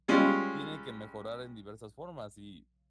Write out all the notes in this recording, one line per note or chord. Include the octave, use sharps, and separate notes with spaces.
G3 G#3 C#4 F4